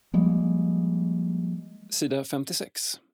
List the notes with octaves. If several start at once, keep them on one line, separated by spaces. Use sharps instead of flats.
F3 G3 G#3 A#3